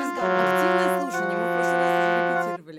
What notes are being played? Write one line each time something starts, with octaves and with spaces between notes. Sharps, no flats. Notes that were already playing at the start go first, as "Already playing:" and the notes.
Already playing: F4 F5
F#3
F5
F3 F#4 F#5
F4 F5